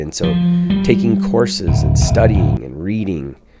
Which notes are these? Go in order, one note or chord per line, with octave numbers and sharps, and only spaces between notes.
F3
G3
D1
E1
D1